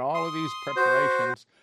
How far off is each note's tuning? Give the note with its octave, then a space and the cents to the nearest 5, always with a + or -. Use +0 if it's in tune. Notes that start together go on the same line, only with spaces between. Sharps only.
C6 +0 D#6 +5
F#4 +0 C5 +0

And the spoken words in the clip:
all of these preparations